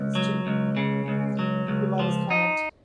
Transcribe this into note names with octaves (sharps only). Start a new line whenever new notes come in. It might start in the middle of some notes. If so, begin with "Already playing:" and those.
Already playing: C#2
F#3
C#2
C#3
C#2
F#3
C#2
F3
D#4